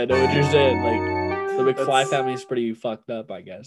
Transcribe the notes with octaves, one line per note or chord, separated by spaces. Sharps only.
F#2 D#4 F#4 A5 C#7
G4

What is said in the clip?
I know what you're saying. Like the McFly family is pretty fucked up, I guess.